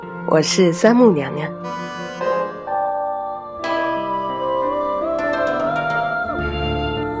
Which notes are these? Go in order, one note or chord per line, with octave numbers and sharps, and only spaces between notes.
F3
B3 B4
G#3 C5
D5 G5 A5
E4 D#5 E5 B5
D4
C5
B3
D#3
A#4
A#3
D2 G#2 C3 F5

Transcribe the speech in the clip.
我是三木娘娘。